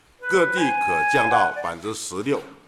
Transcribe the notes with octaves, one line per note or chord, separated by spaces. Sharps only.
B4
G#5
F#5
D5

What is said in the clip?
各地可降到百分之十六，